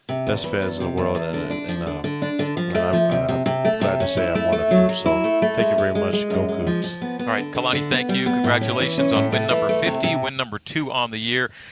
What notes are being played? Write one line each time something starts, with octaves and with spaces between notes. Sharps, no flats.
C3
E2
E3
E2
C3
E2
E2
D3
D4
F3
D3
D3
D4
D3
F3
A3
F3
C3
C3
C3
A3
C3
C#4
E4
A3
A3
F#3
F#3
E4
A3
A3
G#3
G#3
G#3
G#3
F#2
G#3
F3
F3
B3
B3
D3
D3
D3
B3
G3
B3
A2
C#4
E3
C#4
A2
A3
E3
A3
C3
C3